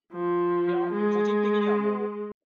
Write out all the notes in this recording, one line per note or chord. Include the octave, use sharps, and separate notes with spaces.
F3
G#3